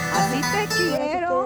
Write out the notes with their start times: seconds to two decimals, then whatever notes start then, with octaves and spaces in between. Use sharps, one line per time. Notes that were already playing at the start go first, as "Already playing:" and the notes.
Already playing: E3 B3 D4
0.14 G4 G5
0.43 B3 B4
0.70 A4 A5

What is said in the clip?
Así te que quiero.